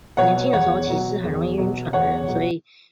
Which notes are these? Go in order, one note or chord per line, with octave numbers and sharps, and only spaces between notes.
B2 F#3 C#5 F#5
E2 C#5 F#5
B2 F#3
E2
B2 F#3
E2 C#5 F#5
B2 F#3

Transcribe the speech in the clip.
年轻的时候其实是很容易晕船的人，所以